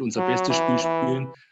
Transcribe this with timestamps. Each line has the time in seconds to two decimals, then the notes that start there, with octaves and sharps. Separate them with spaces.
0.17 F#3
0.50 E3
0.82 E3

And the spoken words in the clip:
unser bestes Spiel spielen,